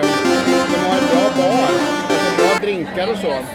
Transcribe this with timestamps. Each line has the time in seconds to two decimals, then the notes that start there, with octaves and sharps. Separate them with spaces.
0.03 D4 G4
0.25 C4 F4
0.47 C4 F4
0.69 D4
0.92 C4
1.02 D4
1.13 C4
1.36 C4
1.51 C4
1.68 F4
1.80 D4
2.10 D4 G4
2.38 F4 A4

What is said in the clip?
eh. De har en bra bar, alltså bra drinkar och så.